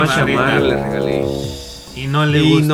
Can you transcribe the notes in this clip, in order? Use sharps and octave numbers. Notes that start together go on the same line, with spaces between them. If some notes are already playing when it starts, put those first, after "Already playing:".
C#2
C#2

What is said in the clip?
una chamarra le regalé. Y no le y gustó.